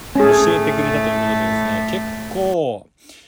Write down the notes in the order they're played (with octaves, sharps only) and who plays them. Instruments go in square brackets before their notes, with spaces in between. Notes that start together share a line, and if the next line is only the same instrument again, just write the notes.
[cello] A2 A3 [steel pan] C#4 G#4